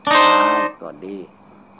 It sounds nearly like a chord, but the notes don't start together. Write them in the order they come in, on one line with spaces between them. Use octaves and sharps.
D4 D#4 C5